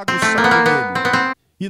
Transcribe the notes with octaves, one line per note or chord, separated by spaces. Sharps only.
C4
A3
A#3
B3
A#3
B3
C4
B3
C4